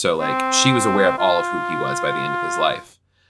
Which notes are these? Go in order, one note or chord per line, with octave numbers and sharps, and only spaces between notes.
C4
F4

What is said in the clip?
So like she was aware of all of who he was by the end of his life.